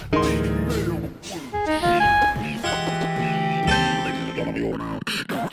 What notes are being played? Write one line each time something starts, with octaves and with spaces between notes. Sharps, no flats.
D2 A2 E3 D#4 G#4 A#4 C6
G#4
D#4
F4
G#5
E3 G#3 F4 G4 F#5
C#2 C4 A4 A5 G6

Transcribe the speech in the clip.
빈이 매력 Ladies and gentlemen, you're now